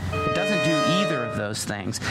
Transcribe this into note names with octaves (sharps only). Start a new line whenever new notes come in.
D3 D#5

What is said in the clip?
It doesn't do either of those things.